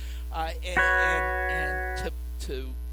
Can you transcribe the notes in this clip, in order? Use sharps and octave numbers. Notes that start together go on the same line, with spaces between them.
F#4 B4 C#5